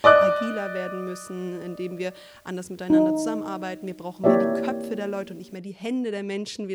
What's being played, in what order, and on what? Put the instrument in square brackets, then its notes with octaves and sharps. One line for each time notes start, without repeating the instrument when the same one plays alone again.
[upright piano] D5 D#5 D6 F#6
[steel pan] D#4
A#3 E4 G4 C#5 D5 E5